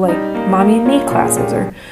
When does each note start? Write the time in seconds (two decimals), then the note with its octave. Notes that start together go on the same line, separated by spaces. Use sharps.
0.03 C#4
0.08 G3 D#4
0.35 A#3
0.59 A#3
0.86 C#4 F4
1.10 A#2 F4
1.24 G#4
1.37 A#2 G4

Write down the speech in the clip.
like mommy and me classes or